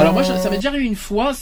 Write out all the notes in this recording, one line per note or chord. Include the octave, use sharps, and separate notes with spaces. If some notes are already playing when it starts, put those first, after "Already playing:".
Already playing: F#3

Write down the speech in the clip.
Alors moi, je- ça m'est déjà arrivé une fois.